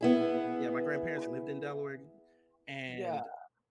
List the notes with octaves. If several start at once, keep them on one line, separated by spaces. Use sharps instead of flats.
B3 E4 G#4